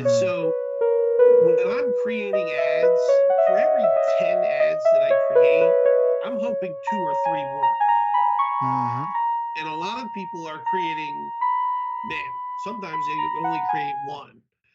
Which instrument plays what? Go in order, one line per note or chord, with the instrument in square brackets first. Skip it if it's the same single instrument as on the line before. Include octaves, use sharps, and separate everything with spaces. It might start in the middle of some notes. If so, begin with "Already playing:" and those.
[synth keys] C#5
B4
A#4
B4
D#5
E5
B4
C#5
F#5
E5
D#5
E5
D#5
E5
D#5
E5
C#5
B4
B4
C#5
A#5
G#5
A#5
G#5
A#5
B5
C#6
A#5
A#5
B5
B5
A#5
F#5
G#5